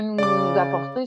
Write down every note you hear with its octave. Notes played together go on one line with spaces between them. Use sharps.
C#3 D5 D6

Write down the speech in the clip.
nous, nous apporter